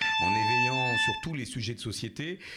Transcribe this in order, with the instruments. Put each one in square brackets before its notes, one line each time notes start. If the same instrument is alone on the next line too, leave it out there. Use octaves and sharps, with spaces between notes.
[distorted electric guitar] A5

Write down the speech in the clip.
en éveillant sur tous les sujets de société,